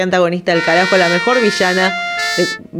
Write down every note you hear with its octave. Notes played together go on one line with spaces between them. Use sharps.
A#4 B4
F4
F5
A4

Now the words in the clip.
antagonista del carajo, la mejor villana de